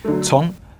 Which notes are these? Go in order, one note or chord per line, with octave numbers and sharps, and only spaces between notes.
D3 F#3 A3